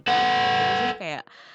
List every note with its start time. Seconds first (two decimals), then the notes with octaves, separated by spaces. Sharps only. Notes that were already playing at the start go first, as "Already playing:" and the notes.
0.07 A4 B4 F#5